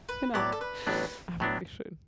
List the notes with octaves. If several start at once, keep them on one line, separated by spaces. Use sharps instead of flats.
B4
A2 F#3 B3 D5
A4
B4
A1 A2 F#3 B3 D4
A2 F#3 B3 D4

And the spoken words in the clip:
genau. Ah, wirklich schön.